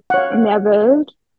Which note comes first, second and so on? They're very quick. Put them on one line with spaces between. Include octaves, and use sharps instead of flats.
F#5 C#5 F5